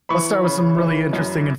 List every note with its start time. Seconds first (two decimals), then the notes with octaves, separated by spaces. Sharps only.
0.09 E3 B5 C#6
0.44 C#3
0.78 E3
1.13 F#2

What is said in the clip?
Let's start with some really interesting and